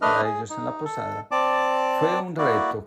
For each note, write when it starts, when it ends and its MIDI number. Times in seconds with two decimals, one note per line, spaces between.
0.02 0.21 57
0.02 0.21 62
0.02 0.21 71
0.02 0.21 75
0.02 0.21 89
0.24 0.41 68
0.50 0.84 63
0.85 1.20 69
1.31 2.19 60
1.31 2.19 74
1.31 2.19 81
1.31 2.19 86
2.38 2.71 58
2.38 2.71 64
2.38 2.71 66
2.38 2.71 74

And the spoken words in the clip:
para ellos en la posada fue un reto